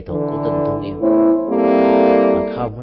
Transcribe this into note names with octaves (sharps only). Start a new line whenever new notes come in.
D3 E3
E2 A2 A3 C#4 E4 C5
G3 A#3 C4 E4 A4